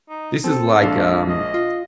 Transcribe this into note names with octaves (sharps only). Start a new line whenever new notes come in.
D#4
C4 A4
A#1 G#3 D4 F5
D#5
F4